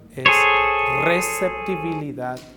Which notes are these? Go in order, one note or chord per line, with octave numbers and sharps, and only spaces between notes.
G#4 A4 C5 C#5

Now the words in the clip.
es receptibilidad